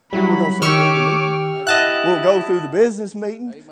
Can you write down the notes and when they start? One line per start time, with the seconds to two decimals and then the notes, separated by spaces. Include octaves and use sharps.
0.13 F#3 G3 E4 F#4 B5
0.62 D#3 G4 C#5 C#6 D6 E6 F6
1.67 E4 D#5 E5 F#5 A5 F#6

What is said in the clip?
We're going to sit through the meeting. That's right. We'll go through the business meeting, Amen.